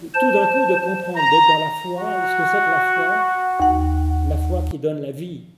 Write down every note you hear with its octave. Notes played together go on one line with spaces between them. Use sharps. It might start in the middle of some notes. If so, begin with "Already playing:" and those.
C5 A5
A#5
F#4
D#2 F#5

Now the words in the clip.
tout d'un coup de comprendre, d'être dans la foi, ce que c'est que la foi, la foi qui donne la vie,